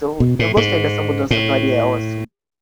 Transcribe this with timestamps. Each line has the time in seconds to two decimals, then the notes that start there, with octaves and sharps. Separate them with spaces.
0.20 B2
0.39 A2
0.57 G#2
1.31 A2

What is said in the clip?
Eu, eu gostei dessa mudança do Ariel, assim.